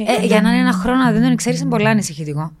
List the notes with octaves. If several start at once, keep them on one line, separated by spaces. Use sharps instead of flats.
F#3
E3
E3
C#3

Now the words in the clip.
Ε, για να είναι ένα χρόνο να δεν τον ξέρεις, είναι πολύ ανησυχητικό.